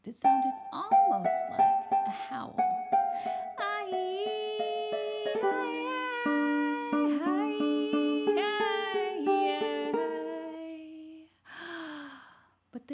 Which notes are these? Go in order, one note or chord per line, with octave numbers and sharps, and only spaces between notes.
G5 A5
F5 G5
E5 F#5
G5 A5
G5 A5
F#5 G#5
F5 G5
E5 F#5
D#5 F5
E5 F#5
E5 F#5
D#5 F5
D5 E5
C#5 D#5
A4
G4
D#4
D4
D4
D4
D4
D4
G#4
A4
G#4
G4
A4
A4
A#4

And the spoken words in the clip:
that sounded almost like a howl. Aye, But